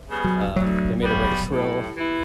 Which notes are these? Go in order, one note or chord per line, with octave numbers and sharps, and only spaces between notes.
C#3 G3 B3
F#3
D2 F#3
C#3 G3 B3
A2
E3 B3 E4